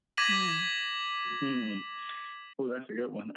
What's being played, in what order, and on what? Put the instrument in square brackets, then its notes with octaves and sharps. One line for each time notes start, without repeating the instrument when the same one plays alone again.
[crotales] D6 G#6 A#6 B6 D#7 F#7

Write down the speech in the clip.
Mm. Hmm. Well, that's a good one.